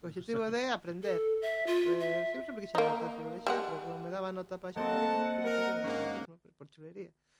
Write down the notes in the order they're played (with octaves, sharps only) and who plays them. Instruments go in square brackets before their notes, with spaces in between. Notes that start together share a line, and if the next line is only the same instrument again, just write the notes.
[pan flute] A4
E5
F4
E5
[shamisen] A#3 D#4
G3 G#3 F#5
[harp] A#3 C4 [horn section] A4 C5 A5 [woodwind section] D#5 F#5
[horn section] A#4
[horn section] G#2 A#3 [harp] C#4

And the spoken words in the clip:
O objetivo de aprender. Eh, sempre quixera facer filoloxía, pero como me daba nota para xornalismo, pois pues apuntei a xornalismo, por chulería